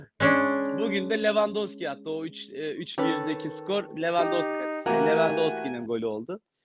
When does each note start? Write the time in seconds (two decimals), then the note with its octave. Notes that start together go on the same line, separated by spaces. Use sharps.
0.20 G#3 C#4 D4
2.98 D#3 C#4 A4 B4
4.19 D#4 G4
4.86 E3 A3 A#3 F#4 G4 A#4 G#5